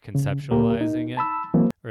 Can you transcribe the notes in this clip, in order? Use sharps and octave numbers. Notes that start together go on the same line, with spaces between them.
C#3
D2 A#2 A#3 G4 A#4
D#4
A5 B5 E6
E3 F#3 A#3 C4